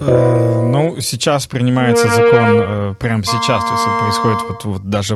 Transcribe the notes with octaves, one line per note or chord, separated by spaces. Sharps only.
E4 F#4 B4 C5 D5 D#5
A#3
A#3 C6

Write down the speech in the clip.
Э, ну, сейчас принимается закон, э, прямо сейчас, то есть это происходит вот, вот даже